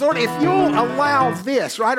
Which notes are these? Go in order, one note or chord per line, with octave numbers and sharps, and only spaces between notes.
E3
B3
D3
G#3
F#3
A3
A2
E3